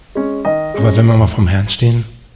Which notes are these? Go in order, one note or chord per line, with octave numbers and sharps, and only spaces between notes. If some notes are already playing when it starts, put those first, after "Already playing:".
G#3 C#4
D#3 D#5
G#3 C#4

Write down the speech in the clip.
Aber wenn wir mal vom Herrn stehen,